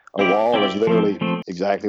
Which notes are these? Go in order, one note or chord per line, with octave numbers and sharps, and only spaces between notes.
C4 E4 G4 D5
C4 E4 G4 D5
F3 A3 C4
F3 A3 C4